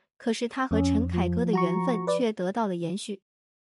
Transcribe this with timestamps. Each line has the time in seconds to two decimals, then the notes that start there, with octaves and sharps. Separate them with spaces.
0.71 F2 C#4
1.13 F3
1.53 F#4 A#5 C#6
2.07 B4 D5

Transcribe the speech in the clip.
可是他和陈凯歌的缘分却得到了延续。